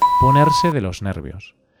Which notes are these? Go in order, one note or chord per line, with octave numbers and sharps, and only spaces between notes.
B5